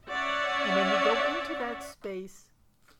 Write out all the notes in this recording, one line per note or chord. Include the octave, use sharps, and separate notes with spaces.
C#4 C#5 D5 E5 F#5